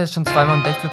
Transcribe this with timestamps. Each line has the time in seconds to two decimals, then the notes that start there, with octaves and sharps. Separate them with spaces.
0.27 C#2 C#3 F4
0.49 D#5
0.65 C4